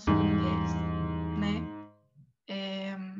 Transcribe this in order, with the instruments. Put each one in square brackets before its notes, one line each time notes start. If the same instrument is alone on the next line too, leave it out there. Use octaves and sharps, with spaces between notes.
[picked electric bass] E2 E3 G3 [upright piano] G#2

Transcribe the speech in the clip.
sobre mulheres, né? É,